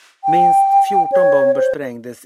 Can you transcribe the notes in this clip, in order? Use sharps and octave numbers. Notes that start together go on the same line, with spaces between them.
G5
C#5
C5